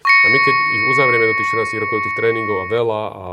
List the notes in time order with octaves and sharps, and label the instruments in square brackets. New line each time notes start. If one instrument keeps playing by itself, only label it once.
[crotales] C#6 A#6 C#7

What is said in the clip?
A my keď ich uzavrieme do tých 14 rokov, do tých tréningov a veľa a